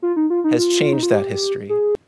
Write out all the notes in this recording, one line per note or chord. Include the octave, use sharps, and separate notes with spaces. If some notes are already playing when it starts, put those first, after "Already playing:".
F4
D#4
F4
D#4
F4
D#4
F4
G4
G#4